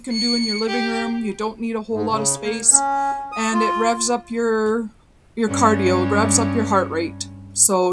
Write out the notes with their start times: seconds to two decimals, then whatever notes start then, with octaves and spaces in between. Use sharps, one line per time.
0.12 C#7
0.66 G4
1.93 G#2
2.10 C#3
2.45 A#3
2.72 C#4
3.32 D#6
3.53 F4
5.48 G2 C#4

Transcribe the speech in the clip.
can do in your living room. You don't need a whole lot of space. And it revs up your your cardio, revs up your heart rate. So